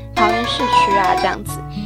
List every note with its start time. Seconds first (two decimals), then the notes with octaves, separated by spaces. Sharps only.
0.17 F4
0.29 D5
0.44 C#5
0.59 B4
0.73 B5
0.91 E4
1.04 F#4
1.17 G5